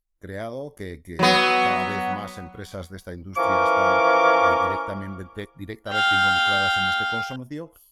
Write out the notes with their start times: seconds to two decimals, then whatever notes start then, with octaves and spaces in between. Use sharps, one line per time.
1.19 F#3 B3
3.37 E3 F3 C#4 A#4 C#6 D6
5.89 F5 G5